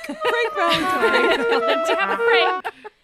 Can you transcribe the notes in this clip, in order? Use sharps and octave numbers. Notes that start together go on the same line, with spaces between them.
D#5
D5
F#4
F4
A#4
E5
G3
A#4
F#4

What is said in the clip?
Frank Valentine. then we have Frank.